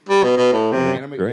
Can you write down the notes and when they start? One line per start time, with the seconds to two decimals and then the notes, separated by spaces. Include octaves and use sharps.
0.09 G3
0.24 B2
0.38 B2
0.53 A2
0.72 C3